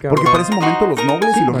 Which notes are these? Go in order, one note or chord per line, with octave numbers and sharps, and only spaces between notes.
C6
F4 C5 D#5 C#6
D#6
A#5
D#4 F#4 C5 D#5
D#4 A#4 D#5 A#5
A#5
G#5
D#4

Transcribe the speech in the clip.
Porque para ese momento los nobles Sí, y los